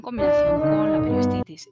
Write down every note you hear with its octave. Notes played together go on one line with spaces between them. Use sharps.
D4
D3 D#4
G2 B3